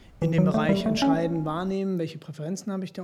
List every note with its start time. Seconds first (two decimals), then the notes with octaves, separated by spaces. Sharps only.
0.22 E3
0.38 F#3
0.54 A3
0.69 G3
0.86 A3
1.02 C#4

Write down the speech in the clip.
in dem Bereich entscheiden, wahrnehmen, welche Präferenzen habe ich da.